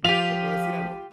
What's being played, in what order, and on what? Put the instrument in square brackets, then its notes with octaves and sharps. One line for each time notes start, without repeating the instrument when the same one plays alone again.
[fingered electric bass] F3 [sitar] F4 G4 [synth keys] F5 B6 D#7 [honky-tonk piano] F7